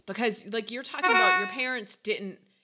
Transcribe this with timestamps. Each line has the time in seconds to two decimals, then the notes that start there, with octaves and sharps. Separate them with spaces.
1.03 F#4
1.08 A#4
1.14 F#4